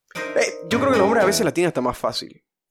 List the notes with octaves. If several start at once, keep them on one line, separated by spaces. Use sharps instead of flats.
D4 D#4 A#4 C5 D#5 E5
F#2 A2 C#3 G#3 D5
G#3 D4 A#4 C#5 D#5 E5
E2 E3 A#3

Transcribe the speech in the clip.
Eh, yo creo que los hombres a veces la tienen hasta más fácil.